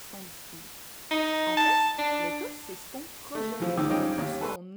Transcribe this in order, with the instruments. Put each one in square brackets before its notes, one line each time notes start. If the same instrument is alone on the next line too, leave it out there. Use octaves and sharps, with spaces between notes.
[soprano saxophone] D#4
A5
D4
[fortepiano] A3
E3 F3
C#2 D#3 G#3 D6 E6
G2 F3 C#4 D#4 D#5 G5
D#2
A4 B4 C6 C#6